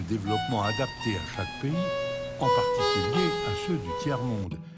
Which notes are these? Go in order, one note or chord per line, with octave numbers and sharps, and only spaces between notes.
F#5
A#5
A#5
G#5
C#5
B4
G#4
G#4
B4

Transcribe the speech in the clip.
développement adaptées à chaque pays, en particulier à ceux du tiers-monde,